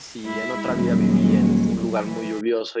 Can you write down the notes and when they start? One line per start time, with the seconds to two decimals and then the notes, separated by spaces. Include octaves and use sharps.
0.22 G#3 E4
0.67 D#1 F#3 G#3
2.05 E3